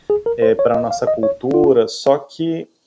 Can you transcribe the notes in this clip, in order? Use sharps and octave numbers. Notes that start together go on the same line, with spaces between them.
G#4
A#4
C5
C#5
D#5
F5
D#5
C#5
F4